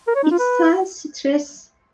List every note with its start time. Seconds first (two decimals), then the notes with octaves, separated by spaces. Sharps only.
0.08 A#4
0.16 C#5
0.24 D#4
0.31 F4
0.39 B4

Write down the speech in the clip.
içsel stres